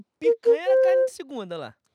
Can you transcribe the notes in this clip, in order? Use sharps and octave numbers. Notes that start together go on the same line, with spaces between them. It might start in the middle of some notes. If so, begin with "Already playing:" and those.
A#4
A#4
C5